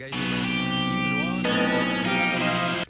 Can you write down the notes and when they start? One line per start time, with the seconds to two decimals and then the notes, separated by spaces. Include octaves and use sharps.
0.13 B1 C#3 B3
0.45 C3 G4
1.45 A3 C4 C#4 E4 B4 D#5 A5
2.05 F3 D#4 G4 F5
2.38 D#4 E4 C5